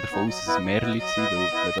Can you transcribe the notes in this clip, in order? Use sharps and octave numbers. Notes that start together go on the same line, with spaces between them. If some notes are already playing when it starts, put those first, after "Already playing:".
Already playing: C#5
B3 D#4
F#3 D#5
B3 E4 B4
F#3
B3 E4 B4
F#3 D#5
B3 E4 B4
F#3
B3 E4 B4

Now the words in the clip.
davon aus, dass es mehr Leute sind, weil wenn du